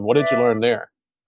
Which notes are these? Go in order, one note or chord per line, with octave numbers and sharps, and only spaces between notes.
B4 D5 E5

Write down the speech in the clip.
What did you learn there?